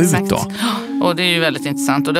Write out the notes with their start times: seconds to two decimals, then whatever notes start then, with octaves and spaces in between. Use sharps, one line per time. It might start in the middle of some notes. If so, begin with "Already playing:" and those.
Already playing: G3
0.38 G3
0.54 G#3
0.70 A#3
0.86 C#4
1.03 D#4
1.18 D#4
1.34 F4
1.46 D#4
1.58 C#4
1.71 C#4